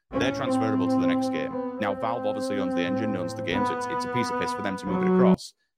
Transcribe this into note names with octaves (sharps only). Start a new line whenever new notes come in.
A2 C#4
C4
B3
C4
A2
B3
F#3